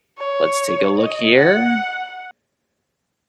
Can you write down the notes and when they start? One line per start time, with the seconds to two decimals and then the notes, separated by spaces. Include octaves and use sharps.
0.18 C#5
0.96 D#5
1.36 F#5